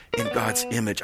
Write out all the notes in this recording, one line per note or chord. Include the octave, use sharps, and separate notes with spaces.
A#4
C#5
D5
B3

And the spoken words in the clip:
in God's image.